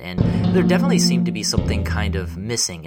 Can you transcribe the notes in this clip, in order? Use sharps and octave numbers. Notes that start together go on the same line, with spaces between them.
A1 G#2 F3
F3 A3 A#3
E2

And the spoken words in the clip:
And there definitely seemed to be something kind of missing.